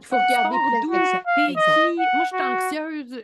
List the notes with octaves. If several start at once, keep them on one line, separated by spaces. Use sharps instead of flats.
F#5
A#5
F#4
F5
D#5
F#5
F#4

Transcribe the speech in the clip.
Il faut regarder d'où? T'es qui? Moi, je suis anxieuse.